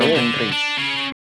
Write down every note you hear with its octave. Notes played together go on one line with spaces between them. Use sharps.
A3
D3
D4
C#3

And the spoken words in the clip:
جوردن جريس